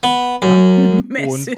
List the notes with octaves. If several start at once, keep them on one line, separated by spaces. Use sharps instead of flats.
B3
F#2